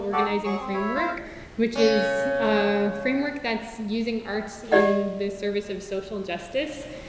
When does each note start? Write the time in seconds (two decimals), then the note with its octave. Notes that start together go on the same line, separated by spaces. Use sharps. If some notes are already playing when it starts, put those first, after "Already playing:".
0.13 F#4 G4 A4 D5
0.27 D#4
0.45 F#3 G#4 C#6
0.60 C4
0.74 C#5 E5 B5
0.95 E4 C5 F5
1.75 C#3 C#4
4.72 G4 D5 D#5 F#5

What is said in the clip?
organizing framework, which is a framework that's using arts in the service of social justice.